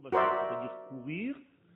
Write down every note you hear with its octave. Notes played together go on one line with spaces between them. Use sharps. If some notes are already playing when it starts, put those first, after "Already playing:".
F#4 A#4 C5 D5 E5